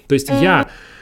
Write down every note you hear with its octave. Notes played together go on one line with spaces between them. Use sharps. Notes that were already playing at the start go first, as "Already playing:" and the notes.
C#4